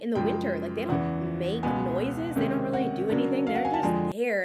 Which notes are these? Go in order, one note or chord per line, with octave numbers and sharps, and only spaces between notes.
F#2 C#3 F3 G#3 G5
E2 C#3 E3 F#5
C#2 B2 G#3 B3 G#5
C3 D#3 G#3 C#4
F#5
C#3 F#3 A#3 D4
F5
F#5
G#5
A5
F2 D3 F3 G#3 G#5